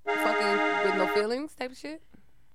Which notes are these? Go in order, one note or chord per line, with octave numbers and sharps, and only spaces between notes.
D#4 G#4 F5